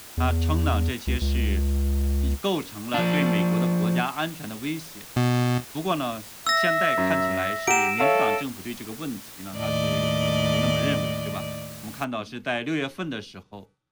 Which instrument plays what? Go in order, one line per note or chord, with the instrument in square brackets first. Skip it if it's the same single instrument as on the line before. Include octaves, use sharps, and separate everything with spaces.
[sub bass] E2
C#2
C#2
[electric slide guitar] F3 D4
[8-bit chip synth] B2
[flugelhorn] E5 [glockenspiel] E6 A#6
[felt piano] F#2
[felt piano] G4 F#5 A#5 [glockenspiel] D7 E7
[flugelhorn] A4 [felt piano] C#5 E5 F5
[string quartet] D#2 A2 D5 D#5